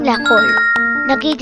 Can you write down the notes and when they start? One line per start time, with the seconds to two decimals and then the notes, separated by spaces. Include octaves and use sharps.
0.14 G#6
0.26 F6
0.37 A#6
0.49 A#6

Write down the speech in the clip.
להכל. נגיד